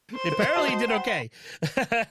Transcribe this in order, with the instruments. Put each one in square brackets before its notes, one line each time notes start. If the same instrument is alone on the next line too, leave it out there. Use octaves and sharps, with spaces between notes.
[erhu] C5
[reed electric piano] F#4 D#5 A5
F#5 G5 B5